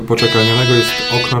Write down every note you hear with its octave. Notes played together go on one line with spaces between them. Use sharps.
E4
B3